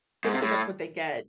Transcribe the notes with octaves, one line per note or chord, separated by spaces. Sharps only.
G#2
C3
A2